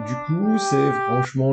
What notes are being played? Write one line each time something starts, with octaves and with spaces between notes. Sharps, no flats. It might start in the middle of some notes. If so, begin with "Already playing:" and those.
Already playing: D4
G4